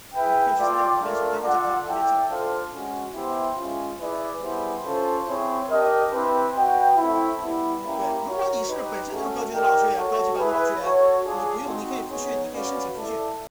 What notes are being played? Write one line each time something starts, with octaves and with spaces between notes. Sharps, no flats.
E4 G#4 B4 E5 G5
F4 A4 D5 G5
A3 D4 F4 A#4 D5
F4 A4 D5 F#5
E4 A4 D5 G5
D4 F4 A4 C5 F5
G#3 C#4 F#4
B3 E4 G4 C5 E5
G#3 C#4 F4
E4 G#4 B4 D5
G3 B3 E4 G#4 C5
C#4 F4 A4 C5
C4 E4 G#4 C#5
D4 G4 A#4 D#5
C4 E4 G4 B4
F#4 B4 D#5 G5
A3 C4 E4
G3 B3 E4
A#3 C#4 E4 G4 A#4
F#4 A#4 C#5
D#4 G4 B4
A3 C#4 F#4
D#4 G4 A#4 D5 G5
F#4 A4 C#5
E4 G#4 B4
F#4 A4 C#5
D4 F4 G#4
C4 D#4 F#4
B3 D#4 G#4 C#5
C#4 F#4 B4 D5 F5
E4 A4 D5